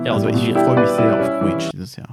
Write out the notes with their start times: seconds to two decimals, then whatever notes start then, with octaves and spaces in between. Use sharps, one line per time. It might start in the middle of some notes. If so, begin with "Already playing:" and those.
Already playing: B2 E3 E4
0.12 G3
0.34 B2
0.55 D4 E4 G4
0.77 B2 B4 D5
0.98 G3 E4
1.20 C#4
1.41 E3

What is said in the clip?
Ja, also um ich freue mich sehr auf Grujic dieses Jahr.